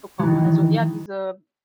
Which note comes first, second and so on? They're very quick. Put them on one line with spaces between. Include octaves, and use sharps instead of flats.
F#3 E3 D#3